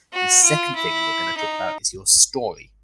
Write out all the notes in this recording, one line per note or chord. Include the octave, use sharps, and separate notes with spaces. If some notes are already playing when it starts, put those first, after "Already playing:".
F#4
F4
E4
D#4